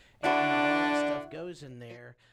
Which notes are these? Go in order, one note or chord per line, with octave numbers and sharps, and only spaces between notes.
D3 D4 E4 F#4